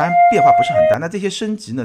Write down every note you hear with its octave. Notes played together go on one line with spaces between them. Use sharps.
F5
D#5